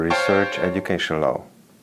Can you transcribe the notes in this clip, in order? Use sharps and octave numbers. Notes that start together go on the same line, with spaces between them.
C5 C#5 F5 G5 A5 C#6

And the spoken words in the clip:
research education law?